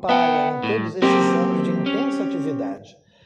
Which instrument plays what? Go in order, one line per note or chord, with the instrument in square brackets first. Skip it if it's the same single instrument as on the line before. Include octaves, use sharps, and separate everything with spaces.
[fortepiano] B3 [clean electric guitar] E5 G5
[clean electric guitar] A2
[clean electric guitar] F#3 A#3 A#4 [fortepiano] C4 G4
[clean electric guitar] C#4